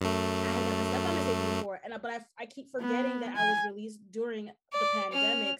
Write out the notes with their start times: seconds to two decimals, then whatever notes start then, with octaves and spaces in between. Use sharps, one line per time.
0.01 F#2 A3
2.80 B3
3.36 G#5
4.73 D5
5.12 C#4 F6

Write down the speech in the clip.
I had never stepped on a stage before. And but I, I keep forgetting that I was released during the pandemic.